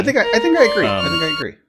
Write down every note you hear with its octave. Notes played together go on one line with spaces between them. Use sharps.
A#4
D5 C6
C#6 F6